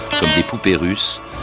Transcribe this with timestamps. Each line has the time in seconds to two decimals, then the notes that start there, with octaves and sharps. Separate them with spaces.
0.13 D4
0.24 D#4